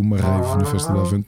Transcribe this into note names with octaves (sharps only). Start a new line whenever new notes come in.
C3
B2
C3
C#3
D3
D3
E3
F3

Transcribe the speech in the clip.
uma rave na festa do Avante,